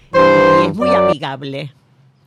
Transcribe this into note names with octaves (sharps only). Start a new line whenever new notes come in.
G2 E3 C5
F#2 F#3 D5